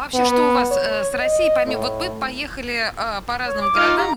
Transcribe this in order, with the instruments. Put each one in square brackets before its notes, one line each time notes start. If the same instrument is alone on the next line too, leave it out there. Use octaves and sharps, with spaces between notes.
[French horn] B3
C#5
D#5
A2
[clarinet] C#5
D6
[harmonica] D#4 F4 F6
[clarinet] G4 [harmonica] A#5